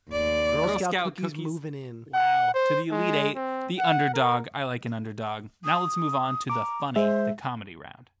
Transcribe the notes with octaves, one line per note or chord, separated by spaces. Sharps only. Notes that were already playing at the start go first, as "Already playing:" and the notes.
D#2 D5
F#5
C5
G#3
C4
F#5
A#4
D#6
A#5 D6
G#3 C5 E5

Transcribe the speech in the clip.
Girl, Girl Scout, Scout cookies, cookies. moving in. Wow. To the Elite Eight, the underdog. I like an underdog. Now let's move on to the funny, the comedy round.